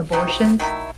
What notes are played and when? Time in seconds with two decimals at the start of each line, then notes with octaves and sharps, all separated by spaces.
0.13 C3 F#3 C4 D#4
0.60 D#3 F#3 A3 E4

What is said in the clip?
abortions